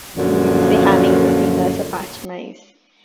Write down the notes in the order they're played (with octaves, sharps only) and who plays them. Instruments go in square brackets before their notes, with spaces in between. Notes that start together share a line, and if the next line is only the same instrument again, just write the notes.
[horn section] F#2 A#2 D3 F3